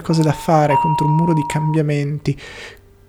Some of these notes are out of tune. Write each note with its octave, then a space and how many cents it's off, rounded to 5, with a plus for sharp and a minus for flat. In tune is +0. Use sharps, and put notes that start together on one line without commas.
A5 +45
A#5 +30